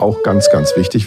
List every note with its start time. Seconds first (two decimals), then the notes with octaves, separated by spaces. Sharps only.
0.09 A4
0.24 C#5
0.39 D5
0.54 C#5
0.69 B4